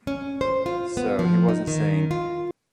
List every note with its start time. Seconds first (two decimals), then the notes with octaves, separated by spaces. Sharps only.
0.07 C#4
0.41 C5
0.66 F4
0.97 B3
1.19 F3
1.48 D#4
1.68 D#3
2.11 F4